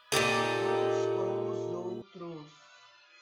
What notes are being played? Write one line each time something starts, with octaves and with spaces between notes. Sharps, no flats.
A#2 D#4 G4 A4